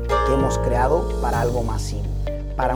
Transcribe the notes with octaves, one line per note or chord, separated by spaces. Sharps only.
G#4 A#4 C5 D5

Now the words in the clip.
que hemos creado para algo masivo, para